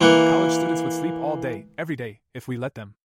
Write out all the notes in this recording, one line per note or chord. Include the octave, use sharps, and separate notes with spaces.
E3 A#3 F#5